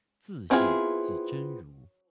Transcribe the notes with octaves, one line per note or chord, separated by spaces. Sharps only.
B3 C4 E4 F4 G#4